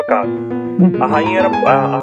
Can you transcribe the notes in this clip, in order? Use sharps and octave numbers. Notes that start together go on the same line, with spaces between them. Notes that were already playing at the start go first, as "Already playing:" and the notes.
Already playing: D5
B3
A#2
A#2
B3
F3
F3
G#3
A2 B5
A2 A#5
B3 A5
G#3 G#5
C#3 G5
C#3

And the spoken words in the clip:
a casa. Uhum. A, rainha era, a, a,